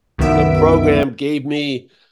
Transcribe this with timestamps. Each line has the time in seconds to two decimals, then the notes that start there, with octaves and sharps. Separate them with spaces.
0.18 C2 F#2 D#3 B3 E5 D7